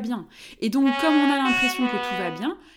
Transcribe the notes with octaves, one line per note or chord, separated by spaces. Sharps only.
C#4
F#4
B3